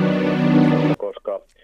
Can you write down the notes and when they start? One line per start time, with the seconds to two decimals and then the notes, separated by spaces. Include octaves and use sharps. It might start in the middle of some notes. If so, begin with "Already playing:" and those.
Already playing: D#3 F#3 B3 D4